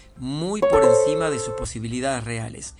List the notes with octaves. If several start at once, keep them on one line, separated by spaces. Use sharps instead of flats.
C#5
A4
C5